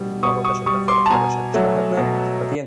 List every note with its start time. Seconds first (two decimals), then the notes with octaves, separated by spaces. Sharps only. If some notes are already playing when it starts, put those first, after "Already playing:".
Already playing: B2 G3
0.23 B2 C#6 D#6
0.44 C#6 D#6
0.66 G3 C#6 D#6
0.88 C6 D6
1.06 A5
1.10 B2 G#5 A#5
1.54 F#3 A3
1.97 B2